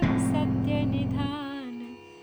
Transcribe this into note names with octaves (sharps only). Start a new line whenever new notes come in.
F1 A2 G#3 C4